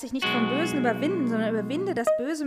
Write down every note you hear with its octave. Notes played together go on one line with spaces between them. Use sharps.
B1 G#3 F#4
D#5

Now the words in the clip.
dich nicht vom Bösen überwinden, sondern überwinde das Böse